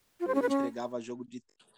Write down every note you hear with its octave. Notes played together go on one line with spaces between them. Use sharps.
F4
C5
C#4
B4
C#4